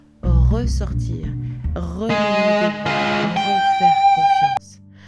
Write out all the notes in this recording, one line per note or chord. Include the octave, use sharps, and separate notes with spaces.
B1 F#3
A#3
C2 F#2
A#1
B2 D3
D#2
G#3
G#3 F4
G5